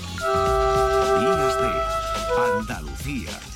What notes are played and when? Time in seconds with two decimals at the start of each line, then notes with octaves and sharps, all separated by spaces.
0.23 G4 E5
2.29 B4